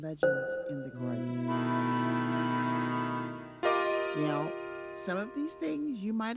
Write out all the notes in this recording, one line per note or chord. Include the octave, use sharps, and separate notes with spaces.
C5
B2 E4
D#3 A3 B5
F4 G4 A#4 D#5 D6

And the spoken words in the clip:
legends in the garden. Now, some of these things you might